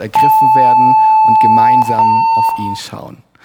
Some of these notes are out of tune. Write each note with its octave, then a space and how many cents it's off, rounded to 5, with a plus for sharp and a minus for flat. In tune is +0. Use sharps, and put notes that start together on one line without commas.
A5 -15
A5 +45